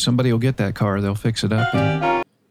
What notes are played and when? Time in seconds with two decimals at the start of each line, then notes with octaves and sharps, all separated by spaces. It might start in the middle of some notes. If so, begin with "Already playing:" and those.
1.58 F#4 F5
1.75 D#3 C4 C#4 G4 D5
2.01 D#3 C#4 F4 F5 A#5